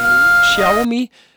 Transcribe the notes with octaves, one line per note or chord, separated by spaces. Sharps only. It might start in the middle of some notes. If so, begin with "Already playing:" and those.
Already playing: F5
D#5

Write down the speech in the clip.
Xiaomi